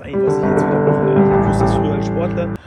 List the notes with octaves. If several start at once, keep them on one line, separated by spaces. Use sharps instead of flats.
G3
D3
G1
D3
D3
D3
G3
G2
A1
A1
A1
A1